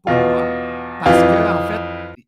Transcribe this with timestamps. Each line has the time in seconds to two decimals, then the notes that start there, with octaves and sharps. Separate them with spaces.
0.07 E2 B2 F4
1.06 F2 E3 F4